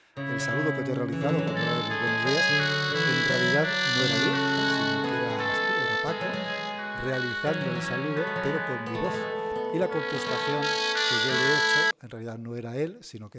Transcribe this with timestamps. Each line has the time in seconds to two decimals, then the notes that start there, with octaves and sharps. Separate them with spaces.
0.17 C#3 E4
0.40 C#3
0.51 C#3
1.12 E3
1.21 D3
1.29 E3
1.38 F#3
1.47 G#3
1.55 A4
1.90 A3 G#4
2.07 G#3
2.25 F#3 G#4
2.49 D3
2.59 F#4
2.91 D3 E3 E4
3.29 F#3
3.64 D4
3.99 C#3
4.11 A3
4.22 A3
4.34 F#4
4.57 G#3
4.69 A3
5.04 B3 G#4
5.30 G#3
5.38 A3 A4
6.08 G#3 G#4
6.21 F#3
6.33 G#3
6.78 F#4
7.12 F#4
7.47 F#3 C#4
7.61 E3
7.75 F#3
7.82 C#4
8.17 A3 B3
8.27 G#3
8.36 F#3
8.45 G#3
8.86 B3
8.95 A3
9.04 G#3
9.14 A3
9.55 B3
9.81 B3
9.91 C#4
10.14 B3
10.26 A3
10.60 C#4
10.95 D4
11.30 A3 E4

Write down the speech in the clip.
el saludo que yo he realizado cuando he dado los buenos días, en realidad no era yo, sino que eras tú, era Paco, realizando el saludo, pero con mi voz. Y la contestación que yo le he hecho, en realidad no era él, sino que